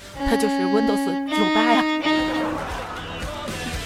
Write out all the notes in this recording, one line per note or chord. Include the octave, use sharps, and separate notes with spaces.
C#4
D#4
D#4